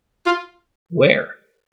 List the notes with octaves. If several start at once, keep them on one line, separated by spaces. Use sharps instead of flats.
F4